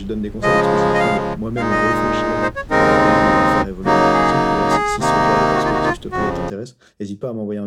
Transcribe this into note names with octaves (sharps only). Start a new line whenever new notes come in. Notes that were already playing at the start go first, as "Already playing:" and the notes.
C#3 F3 G#3 D#5
D#5
F5
A#2 G#3 D#4 F5
D#5
C5
C#5
D#2 C#3 G#3 C4 D#4 A#4
C#3 F#3 A#3 D#4
G#4
G#4
C3 D#3 A#3 D#4
F#4
F4
F#4
F4
F2 C#3 F3 F#4